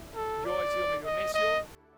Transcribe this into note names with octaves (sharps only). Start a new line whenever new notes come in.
A4
D5
D#5
D#5